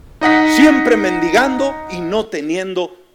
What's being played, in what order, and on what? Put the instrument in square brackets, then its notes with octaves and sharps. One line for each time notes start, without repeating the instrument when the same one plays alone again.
[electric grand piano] D#4 D#5 F#5 B6